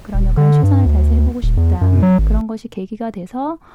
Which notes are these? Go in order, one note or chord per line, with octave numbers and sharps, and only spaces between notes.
D#1
D3
G2
D2
D#1
E2
F#2
F#3
G#1